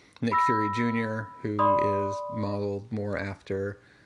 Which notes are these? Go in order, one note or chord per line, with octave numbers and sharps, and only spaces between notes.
B5 E6 A#6
D5 B5 C6 D#6